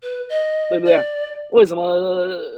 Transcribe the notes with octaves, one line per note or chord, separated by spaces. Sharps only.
B4
D#5
D5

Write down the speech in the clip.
对不对？为什么